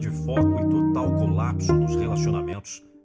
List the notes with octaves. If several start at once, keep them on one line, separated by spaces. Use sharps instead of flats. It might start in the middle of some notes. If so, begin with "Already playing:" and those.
Already playing: D#2 D#3
F#2 D#3 D#4
F#2 D#3
D#2 D#3 F4